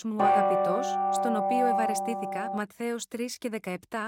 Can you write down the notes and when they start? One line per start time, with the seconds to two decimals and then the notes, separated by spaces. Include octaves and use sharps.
0.19 G3 F#4 G4 D5